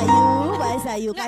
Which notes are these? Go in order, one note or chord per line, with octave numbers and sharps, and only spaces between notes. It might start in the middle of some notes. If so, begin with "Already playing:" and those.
Already playing: G2 D#3
A#5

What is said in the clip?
Yu, bahasa Yu, Nggak.